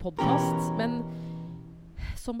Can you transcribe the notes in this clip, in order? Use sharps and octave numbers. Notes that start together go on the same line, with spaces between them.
B2 E3 C#4 G4 A#4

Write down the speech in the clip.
podkast. Men som